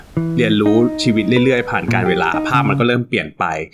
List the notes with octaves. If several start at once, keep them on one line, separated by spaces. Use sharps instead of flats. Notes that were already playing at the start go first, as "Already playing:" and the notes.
E3
D#4
B4
A#2
G4
D#4
C#3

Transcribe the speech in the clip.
เรียนรู้ชีวิตเรื่อยๆ ผ่านการเวลาภาพมันก็เริ่มเปลี่ยนไป